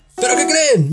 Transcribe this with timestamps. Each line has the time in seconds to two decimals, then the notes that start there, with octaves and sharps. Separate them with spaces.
0.18 F#4
0.32 E4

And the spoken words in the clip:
¿Pero qué creen?